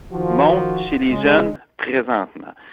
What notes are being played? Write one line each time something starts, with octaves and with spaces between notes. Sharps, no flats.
D#3 F3 F#4
C#3 G#3